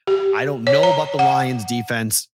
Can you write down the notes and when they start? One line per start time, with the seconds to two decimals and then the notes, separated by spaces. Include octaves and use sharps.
0.07 G4
0.67 C#5
0.83 A#5
1.19 F#5